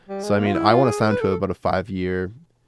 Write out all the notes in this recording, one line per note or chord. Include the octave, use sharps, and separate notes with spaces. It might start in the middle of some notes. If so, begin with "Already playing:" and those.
G3
G#3
A#3
F4
E4
F4
G#4
A4
B4
A4
A4